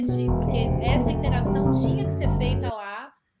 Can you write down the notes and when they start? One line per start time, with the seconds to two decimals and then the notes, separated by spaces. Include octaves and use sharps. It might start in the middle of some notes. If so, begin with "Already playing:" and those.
Already playing: B3
0.08 B2
0.27 E1
0.48 C3
0.67 D2
0.87 E1
0.96 B3
1.06 D2 A3
1.25 E1
1.45 E1 G3
1.65 C3
1.84 D3 A3
2.04 F#2
2.24 G1
2.43 F#2